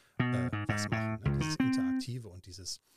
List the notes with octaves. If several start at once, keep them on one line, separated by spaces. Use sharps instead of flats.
B2
G#2
G#2
A2
C#2
D#3
C4